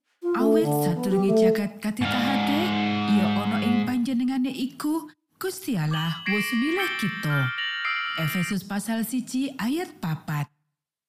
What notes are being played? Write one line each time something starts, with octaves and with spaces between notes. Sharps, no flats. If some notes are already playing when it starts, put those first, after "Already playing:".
F4
A3
D3
B3
G4
A3
G#2 F5
D6 G#6 F#7 G7
C#6 G#6 A#6 C7 D7 E7
D6 E6 G6 A6 C#7 G7
F6 G6 A6
A6 A#6 F7 F#7
D#6 E6 C7 D7